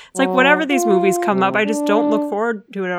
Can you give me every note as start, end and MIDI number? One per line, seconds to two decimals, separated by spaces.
0.16 0.59 54
0.71 1.30 65
1.32 1.56 48
1.65 2.32 62